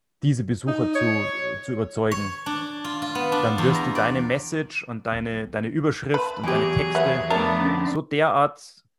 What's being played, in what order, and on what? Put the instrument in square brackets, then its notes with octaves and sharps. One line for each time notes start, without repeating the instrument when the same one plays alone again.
[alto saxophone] D#4
C#5
[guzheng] C#5
D4
F4
F4
B3
D4
E2
A#5
D5
[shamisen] B4 [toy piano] A5 A#5 C6
[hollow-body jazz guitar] E2 G4 [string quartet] F#3 G#4 [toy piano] G#5
[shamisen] B3 [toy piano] C#5 E5
[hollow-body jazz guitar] F2 A5 [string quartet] A3 B3 D4 [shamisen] A#4
[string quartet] D3 [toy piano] C#4